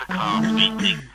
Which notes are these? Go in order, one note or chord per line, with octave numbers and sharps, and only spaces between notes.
F#3
D#3
A3